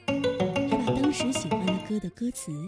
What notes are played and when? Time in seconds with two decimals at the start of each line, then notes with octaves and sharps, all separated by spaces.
0.08 C#4
0.24 B4
0.40 F#3
0.56 C#4
0.72 A3
0.87 B2
1.04 F#4
1.20 D#4
1.35 D#4
1.51 A3
1.68 D#4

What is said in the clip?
还把当时喜欢的歌的歌词